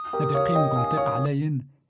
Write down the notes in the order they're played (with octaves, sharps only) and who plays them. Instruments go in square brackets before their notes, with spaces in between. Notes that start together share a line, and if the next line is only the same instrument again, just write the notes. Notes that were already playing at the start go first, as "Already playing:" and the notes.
Already playing: [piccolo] D#6
[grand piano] G4 A#4
C#5 F5
D#5 G5
F5 G#5
C#5 F5